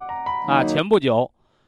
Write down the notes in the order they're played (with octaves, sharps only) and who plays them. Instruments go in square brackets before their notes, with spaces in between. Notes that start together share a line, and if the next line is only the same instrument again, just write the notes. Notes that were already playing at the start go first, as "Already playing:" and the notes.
Already playing: [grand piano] F#5 D6
A#5
B5
[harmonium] D#3 F#3 A#3 D#4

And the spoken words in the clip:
啊，前不久